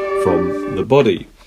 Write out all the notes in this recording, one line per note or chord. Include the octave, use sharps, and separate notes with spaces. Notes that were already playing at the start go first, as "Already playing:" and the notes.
Already playing: G4 D5
D4
G4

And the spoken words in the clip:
from the body